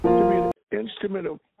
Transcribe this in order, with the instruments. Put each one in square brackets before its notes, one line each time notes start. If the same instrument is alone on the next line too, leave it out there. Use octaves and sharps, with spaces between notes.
[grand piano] F3 A#3 F4